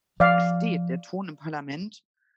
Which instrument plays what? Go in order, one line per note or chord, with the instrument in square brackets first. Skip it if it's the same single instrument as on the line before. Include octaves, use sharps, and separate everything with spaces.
[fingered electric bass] F3 [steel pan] D5 F5